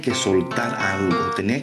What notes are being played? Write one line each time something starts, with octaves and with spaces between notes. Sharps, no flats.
C3
A3
F#4
A#3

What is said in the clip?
que soltar algo, tenía